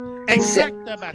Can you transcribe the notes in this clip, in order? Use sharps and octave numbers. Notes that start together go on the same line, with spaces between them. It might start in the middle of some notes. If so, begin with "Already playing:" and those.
Already playing: B3
A#3
G#3